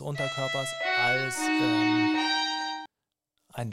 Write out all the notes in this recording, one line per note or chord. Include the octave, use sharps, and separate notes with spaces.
E5
F#4
D#4 F#4
G5 A#5